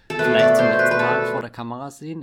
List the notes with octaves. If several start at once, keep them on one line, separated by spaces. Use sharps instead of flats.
A4
B2 A3 B4
D5
C5
B4
B4
A4